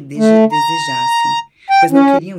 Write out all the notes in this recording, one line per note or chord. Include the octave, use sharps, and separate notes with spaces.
A3
A#5
G5
C#4